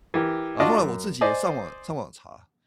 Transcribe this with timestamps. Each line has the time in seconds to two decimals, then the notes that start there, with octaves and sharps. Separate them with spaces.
0.14 E3 G4 A#4
0.60 D4 F4 F#4 D5 D#5
0.78 F#2
1.21 C5 D5 D#5 G#5